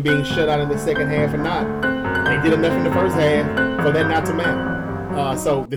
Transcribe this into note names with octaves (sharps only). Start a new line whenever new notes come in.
C4 F#6
D2
D3
A3
C4 G6
D2
D3
A3
C4 F#6
F#2
F#6
D3 G6
A3
C4
F#2
D3
A3
C4 F#6
A1
G2 G6
F#3
C4 F#6
A1
G2
F#3
D#4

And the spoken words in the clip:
being shut out in the second half or not, they did enough in the first half for that not to matter. Uh, so the